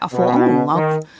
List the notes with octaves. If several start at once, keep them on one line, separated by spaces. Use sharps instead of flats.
B2
D#3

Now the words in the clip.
I thought, oh, well,